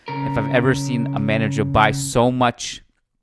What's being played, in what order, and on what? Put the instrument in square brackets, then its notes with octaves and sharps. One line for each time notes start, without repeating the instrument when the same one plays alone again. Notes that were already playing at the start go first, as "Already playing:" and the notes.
[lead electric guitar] C#3 A#4